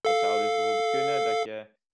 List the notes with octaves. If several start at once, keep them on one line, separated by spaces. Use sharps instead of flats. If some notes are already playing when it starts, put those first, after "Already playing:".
A4 F5